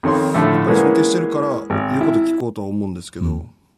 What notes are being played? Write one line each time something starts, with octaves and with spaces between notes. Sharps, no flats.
F2 D#3 C#5 C6
A2 D3 F3 A3 A4
E3 G#3 A#3 B3 C#4
G#1
E4